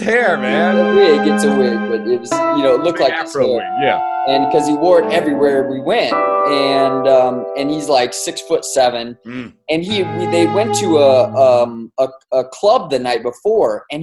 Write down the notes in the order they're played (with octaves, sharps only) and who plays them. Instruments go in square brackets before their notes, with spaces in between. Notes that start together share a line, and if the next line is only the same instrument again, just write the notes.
[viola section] G#3 C5 G5
[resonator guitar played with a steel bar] E4
[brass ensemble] F4 F5 F#5
[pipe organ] A5
D#4 A4 A5
[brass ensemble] C3 G3 A3
[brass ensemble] A#2 [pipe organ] D4 C#5
[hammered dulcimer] G4 B4 D5 E5
[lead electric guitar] A2 [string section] G#4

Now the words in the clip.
hair, man? It's a wig. It's a wig, but it was you know it looked like afro wig, yeah and because he wore it everywhere we went and um, and he's like six foot seven, mm. and he we, they went to a, um, a a club the night before, and